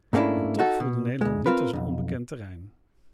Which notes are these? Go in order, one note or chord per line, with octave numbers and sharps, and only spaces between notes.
G#2 A3 A#3 C#4 D4 E4
D#4 F#4 A4
B2
D2 G#3
C4 F4 A#4 B4
B1 F2